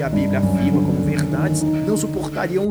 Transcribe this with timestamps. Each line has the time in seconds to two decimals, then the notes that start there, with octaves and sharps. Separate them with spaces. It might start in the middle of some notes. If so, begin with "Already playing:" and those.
Already playing: D#3 D#4
0.13 G2
0.43 F#2
0.72 D3
1.02 D#2
1.32 D#3
1.61 D#4
1.91 D3
2.21 A3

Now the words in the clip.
a Bíblia afirma como verdades não suportaria o